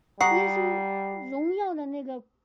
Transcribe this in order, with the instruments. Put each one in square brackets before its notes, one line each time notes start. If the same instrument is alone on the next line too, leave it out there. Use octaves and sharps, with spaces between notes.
[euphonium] G3 [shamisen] F#4 [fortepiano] F#5 A#5 D#6 [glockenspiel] C7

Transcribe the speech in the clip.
耶稣荣耀的那个